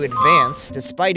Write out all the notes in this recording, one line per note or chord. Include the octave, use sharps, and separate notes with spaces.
C6 D6 D#6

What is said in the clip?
advance despite